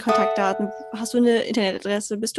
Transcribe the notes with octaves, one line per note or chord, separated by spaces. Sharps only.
A4 E5 F#5 D#6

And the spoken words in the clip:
Kontaktdaten? Hast du eine Internetadresse? Bist